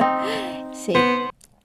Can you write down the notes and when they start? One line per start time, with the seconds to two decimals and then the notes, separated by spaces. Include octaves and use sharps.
0.01 C4 D#4
0.95 B3 C5